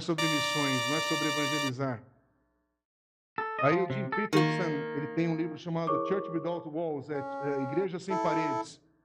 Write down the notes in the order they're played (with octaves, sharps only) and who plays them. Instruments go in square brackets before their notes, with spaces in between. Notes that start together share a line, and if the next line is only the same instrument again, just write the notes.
[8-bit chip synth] D5 A#5 D6
[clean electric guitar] A4
D#5
F3
C3
A4
[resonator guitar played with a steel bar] D#3 A#3
[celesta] E4 G#4 A#4 C#5 C#6 D6
[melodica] C#4
E4 A4